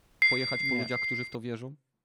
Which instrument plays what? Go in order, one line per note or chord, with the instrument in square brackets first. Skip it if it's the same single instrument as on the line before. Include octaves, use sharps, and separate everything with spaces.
[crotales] C7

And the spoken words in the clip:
Pojechać po Nie. ludziach, którzy w to wierzą?